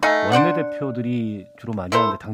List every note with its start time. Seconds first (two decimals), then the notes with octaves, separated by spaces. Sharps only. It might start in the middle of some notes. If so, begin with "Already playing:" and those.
0.03 A3 D#4 F5 G#5
0.32 D4 C5 D5 F#5
1.92 E4 A4 A#4 C5